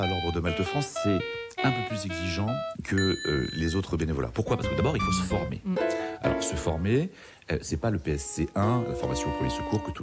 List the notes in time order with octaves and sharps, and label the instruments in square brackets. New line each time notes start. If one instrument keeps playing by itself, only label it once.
[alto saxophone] G5
A3
G4
E5
A#4
F#4
D#4
E4
E5
[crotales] A6
[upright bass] C#3 [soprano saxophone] B3
[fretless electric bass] C#2 G2 [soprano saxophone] C5
[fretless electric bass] C2 F#2 [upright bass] F3 F#3 [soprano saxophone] D6
[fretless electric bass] D#1 F3 [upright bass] C#2 [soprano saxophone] C5
[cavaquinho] E4 A4 [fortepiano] F4 B4 C5
[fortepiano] F#5
[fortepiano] A#3 C#4 F4 [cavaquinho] E4 A4
[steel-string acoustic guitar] G#4
F4 B4
[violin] D4 A#5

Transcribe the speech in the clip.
à l'Ordre de Malte France, c'est un peu plus exigeant que euh, les autres bénévolats. Pourquoi? Parce que d'abord, il faut se former. Mm. Alors, se former, euh, c'est pas le PSC 1, la formation au premier secours que tout